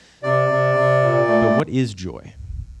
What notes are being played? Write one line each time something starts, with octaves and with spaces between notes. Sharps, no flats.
C3 D5
C3
C3
A#2
A3